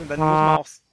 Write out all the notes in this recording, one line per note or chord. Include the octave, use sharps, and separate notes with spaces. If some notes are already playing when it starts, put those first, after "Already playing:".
D#3